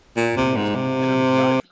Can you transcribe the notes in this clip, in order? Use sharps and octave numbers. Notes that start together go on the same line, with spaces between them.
A#2
C3
G#2
C3